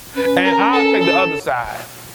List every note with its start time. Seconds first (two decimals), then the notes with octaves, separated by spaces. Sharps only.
0.15 C#4 B4
0.44 A#4
0.73 A4
1.01 A4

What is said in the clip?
and I'll take the other side.